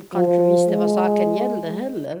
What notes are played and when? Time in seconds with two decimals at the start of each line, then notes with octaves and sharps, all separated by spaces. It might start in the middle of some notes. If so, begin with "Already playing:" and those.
0.14 F3
0.69 G#3